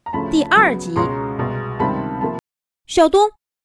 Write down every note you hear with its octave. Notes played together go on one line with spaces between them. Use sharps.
A#5
D2 C#3 F3 A3 C#4 A5 B5
C#3 F#3 B3
C#2 B2 G#3 C#4 A#5 C6
C2 B2 G#3
C#2 C3 D#3 G3 C4 A5 B5
C3 F3 A#3 A5 B5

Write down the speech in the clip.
第二集。小东。